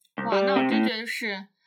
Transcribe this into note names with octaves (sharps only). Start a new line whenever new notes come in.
C2
G3
C3
A2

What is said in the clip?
哇，那我真觉得是